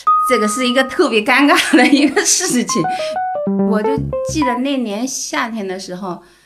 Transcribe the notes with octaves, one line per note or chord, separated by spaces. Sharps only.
D#6
C6
F#5
D#5
F#5
D5
G3
G3
A4
C#2
C5
C2
B5